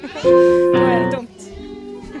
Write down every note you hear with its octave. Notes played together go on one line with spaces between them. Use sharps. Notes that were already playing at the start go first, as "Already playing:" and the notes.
F3 F4 C5
B1 F2 F#3